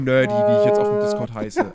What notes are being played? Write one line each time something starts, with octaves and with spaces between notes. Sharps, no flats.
G#3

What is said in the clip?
Nerdy, wie ich jetzt auf dem Discord heiße.